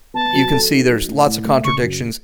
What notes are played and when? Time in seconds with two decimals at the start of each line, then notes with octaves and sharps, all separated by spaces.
0.14 B3 A5
0.33 F#3
0.52 A4
0.70 D#4
0.90 F#3
1.08 A2
1.26 A2
1.45 A3
1.64 C#3 C#6
1.83 F#2